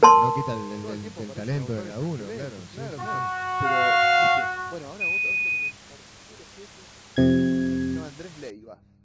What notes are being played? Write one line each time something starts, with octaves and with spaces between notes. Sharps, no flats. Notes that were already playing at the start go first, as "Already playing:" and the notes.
A#4 A5 C6
F#4
F5
D#7
F2 C3 G#6